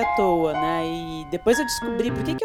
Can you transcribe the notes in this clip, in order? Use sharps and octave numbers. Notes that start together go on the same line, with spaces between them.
F5 G#5 C6 C7
F#5 C6
A#5 G#6
A#3
C3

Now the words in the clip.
à toa, né? E depois eu descobri por que, que